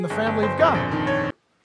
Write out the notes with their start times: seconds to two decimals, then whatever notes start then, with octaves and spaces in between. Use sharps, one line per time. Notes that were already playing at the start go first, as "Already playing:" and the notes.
Already playing: G#4
0.10 G1
0.27 G1
0.43 G1 C5
0.59 F2
0.75 A#1
0.91 D#3
1.07 C#5